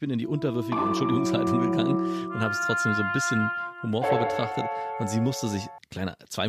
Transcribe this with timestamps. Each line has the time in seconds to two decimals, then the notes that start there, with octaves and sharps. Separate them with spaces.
0.24 E4
0.72 F#3 D6
2.31 F4
4.02 A4 C#5 F5 F#5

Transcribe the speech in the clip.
bin in die unterwürfige Entschuldigungshaltung gegangen und habe es trotzdem so ein bisschen humorvoll betrachtet und sie musste sich kleine zwei